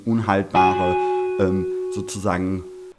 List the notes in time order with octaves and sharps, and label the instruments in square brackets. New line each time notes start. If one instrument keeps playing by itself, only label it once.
[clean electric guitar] F#4 G#5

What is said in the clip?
unhaltbare, ähm, sozusagen